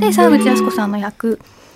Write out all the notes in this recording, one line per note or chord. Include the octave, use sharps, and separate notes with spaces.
B4
D4
G4
F#4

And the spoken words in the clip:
で沢口靖子さんの役